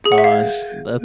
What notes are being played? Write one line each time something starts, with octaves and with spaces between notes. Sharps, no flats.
G#4
F#5
E5
F5